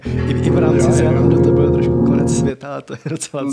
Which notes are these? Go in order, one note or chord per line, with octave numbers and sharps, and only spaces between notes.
E1
D#2 C#3 F3 A#3
E1
D#2 C#3 F3 A#3
E1
D#2 C#3 F3 A#3